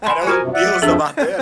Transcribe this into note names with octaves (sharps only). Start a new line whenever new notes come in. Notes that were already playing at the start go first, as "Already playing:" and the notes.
G#5 B5 C6
F4 F#4 A#4 C5 G#5
G2 C3
D5 E5 F#5
F2 F3 D4 G#4 A4 E5